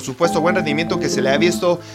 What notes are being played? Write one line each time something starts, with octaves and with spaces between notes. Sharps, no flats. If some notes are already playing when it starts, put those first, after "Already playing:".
G#3 G5
A2
A2
F3
G#3
A2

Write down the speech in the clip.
supuesto buen rendimiento que se le ha visto